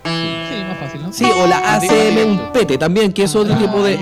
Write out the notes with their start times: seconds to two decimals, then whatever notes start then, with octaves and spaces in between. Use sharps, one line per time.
0.05 E3
1.23 F#4
1.89 D4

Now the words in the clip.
Sí. Sí, más fácil, ¿no? Sí, o la Más di- más ACM un directo. PT también, que es otro Ah, tipo de...